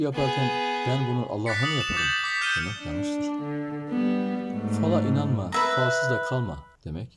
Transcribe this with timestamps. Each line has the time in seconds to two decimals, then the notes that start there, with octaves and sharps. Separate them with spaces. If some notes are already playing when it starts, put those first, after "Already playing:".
0.12 B3 G#4
1.46 D6 F#6 A6 B6 C#7
1.63 D#6 F#7
1.81 E7
1.96 D6 G6 A6 E7 F#7
2.24 D6 B6
2.41 F6 G6 C#7 D#7 G7
2.79 D4
3.42 D3
3.89 G3 B3
4.52 G#2 A3
5.52 B4 E5 A#5